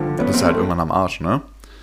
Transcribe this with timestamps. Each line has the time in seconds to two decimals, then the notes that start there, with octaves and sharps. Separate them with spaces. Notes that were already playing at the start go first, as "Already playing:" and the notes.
Already playing: G2 D3 F3
0.19 B3 C#4
0.34 A#3 C4
0.49 A3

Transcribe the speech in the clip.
Da bist du halt irgendwann am Arsch, ne?